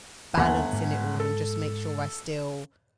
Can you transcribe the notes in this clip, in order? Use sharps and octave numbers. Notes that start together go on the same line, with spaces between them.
G1 D#2 A#3 F#5 G#5
G#2
A4